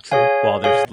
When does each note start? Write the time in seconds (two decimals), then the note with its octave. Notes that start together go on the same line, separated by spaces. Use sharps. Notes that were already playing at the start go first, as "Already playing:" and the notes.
0.11 G#4 C#5 F5 G#5
0.64 G#4 C#5 F5 G#5